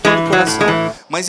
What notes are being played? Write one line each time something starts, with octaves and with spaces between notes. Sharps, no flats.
E3 G#3
A2
F#3
A2
G#3
E3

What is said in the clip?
todo o coração, mas